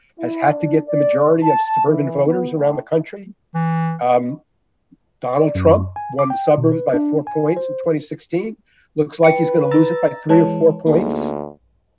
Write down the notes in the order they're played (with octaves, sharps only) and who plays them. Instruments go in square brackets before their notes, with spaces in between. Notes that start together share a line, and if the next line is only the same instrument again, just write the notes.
[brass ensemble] E4
D4
D5
A5
E3
B3
A2
[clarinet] E3
[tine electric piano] D5
F#2
G#5
D6
G5
B2
B4
D4
G#5
C5
[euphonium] B4 [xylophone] G5 C#7
[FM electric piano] A#5 E6 A6
[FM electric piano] E3 G#3 [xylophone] B4 C#5 A5
[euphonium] D2 [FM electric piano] A#3 D#4 G#4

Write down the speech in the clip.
has had to get the majority of suburban voters around the country. Um, Donald Trump won the suburbs by four points in 2016. Looks like he's going to lose it by three or four points